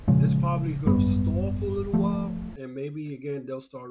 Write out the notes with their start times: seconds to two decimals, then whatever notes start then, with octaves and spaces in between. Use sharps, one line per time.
0.08 A#2 C#3 F3 G#3
0.86 G#1 F#2 G3 B3
1.93 F3 A3